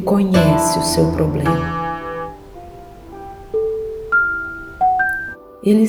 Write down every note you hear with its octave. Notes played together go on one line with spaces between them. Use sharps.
E2 D4 E4 C5 A5
E3
A4
F6
F#5
G6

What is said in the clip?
conhece o seu problema. Ele